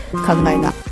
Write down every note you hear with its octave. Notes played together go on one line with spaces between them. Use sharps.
F3
C#4
D#3 F#3
C#4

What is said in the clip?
考えが